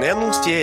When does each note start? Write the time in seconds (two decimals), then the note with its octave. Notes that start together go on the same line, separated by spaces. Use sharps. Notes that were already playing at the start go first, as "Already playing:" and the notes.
Already playing: C#5 D#5
0.08 G#4
0.27 C#4